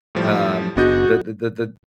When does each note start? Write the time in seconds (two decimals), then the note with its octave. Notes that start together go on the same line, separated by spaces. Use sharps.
0.15 A2 F3 G3
0.77 F#1 B3 D4 F#4 G#4 D#5 G6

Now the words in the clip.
um, the, the the the